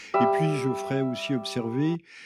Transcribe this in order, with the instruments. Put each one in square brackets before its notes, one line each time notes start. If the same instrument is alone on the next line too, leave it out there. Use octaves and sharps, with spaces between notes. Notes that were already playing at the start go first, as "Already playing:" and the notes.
[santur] G3 E5